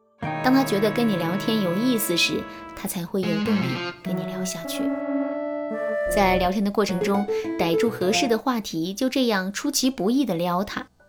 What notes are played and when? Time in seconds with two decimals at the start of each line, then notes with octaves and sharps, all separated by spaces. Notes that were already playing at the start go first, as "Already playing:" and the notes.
0.23 B2 D#3 G#3 A#3 D#4 E4 C#5 G5
3.23 G#3
3.45 G#2
3.61 C3
3.75 F3
4.06 F#3 E5
4.64 C#4 D4
5.71 A3 D5
6.06 E1 F3
6.89 F#3
7.01 G#4
7.14 F#5
7.28 A4
7.44 E4
7.61 G#4
7.73 A4
7.86 B2
8.01 C#3
8.13 F3
8.25 D#4